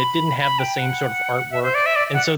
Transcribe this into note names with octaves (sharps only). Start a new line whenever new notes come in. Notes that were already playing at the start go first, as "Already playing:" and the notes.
Already playing: B5
B5
G5
F#5
E5
C5
D5
E5
D5
F#5